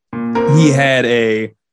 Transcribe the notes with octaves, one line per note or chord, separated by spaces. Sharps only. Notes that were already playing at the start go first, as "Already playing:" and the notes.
A#2
C4 A#4
C4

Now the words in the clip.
he had a